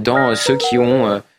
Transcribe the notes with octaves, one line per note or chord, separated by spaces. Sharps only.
D5 D#6 F6 A#6
B4 A#5
A#4 F#5
B4
C5